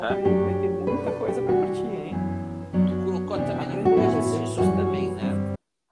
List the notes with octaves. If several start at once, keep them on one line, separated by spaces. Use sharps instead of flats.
G4
F#2 F#3 A3 D4 G4
B2 A3 D4 B4
A4
G4
C3 E3 G3 D4 F#4
F#2 E3 B3
F#2 F#3 B3 D4
C3 E3 B3 D4
F#4
A2 E3 B3 E4
F#2 E3 G3 F#4
G2 D3 G3 C4